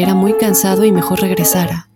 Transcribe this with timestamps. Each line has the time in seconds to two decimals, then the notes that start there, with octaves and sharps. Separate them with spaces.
0.02 C#4 F5
0.26 A4
0.49 C#4
0.71 A4
0.95 C#4
1.17 A4
1.40 C#4 D#5
1.52 C#5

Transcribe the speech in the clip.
era muy cansado y mejor regresara.